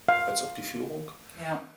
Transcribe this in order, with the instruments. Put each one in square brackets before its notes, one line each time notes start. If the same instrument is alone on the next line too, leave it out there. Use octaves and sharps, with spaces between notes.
[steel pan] F5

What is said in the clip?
als auch die Führung, ja.